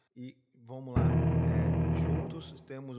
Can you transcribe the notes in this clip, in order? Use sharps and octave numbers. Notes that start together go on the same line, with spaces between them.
E2 B2 D#3 E3